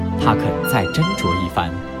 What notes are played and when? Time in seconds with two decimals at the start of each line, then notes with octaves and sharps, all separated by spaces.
0.22 D3
0.64 F6
1.02 C6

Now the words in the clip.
他肯再斟酌一番，